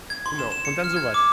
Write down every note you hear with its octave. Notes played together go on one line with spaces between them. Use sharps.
G#6
C6
E7
E7
C#7
F6
G#6
D6